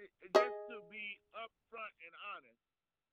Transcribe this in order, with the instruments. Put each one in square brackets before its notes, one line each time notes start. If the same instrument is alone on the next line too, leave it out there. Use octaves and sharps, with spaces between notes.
[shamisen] G#4 D#5